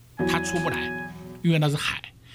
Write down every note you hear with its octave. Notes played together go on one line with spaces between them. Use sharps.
E2 F#3 G#5